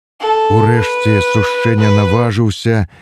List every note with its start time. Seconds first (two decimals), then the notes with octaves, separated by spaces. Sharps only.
0.20 A4
0.75 B4
1.78 B4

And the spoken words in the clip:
Урэшце сушэння наважыўся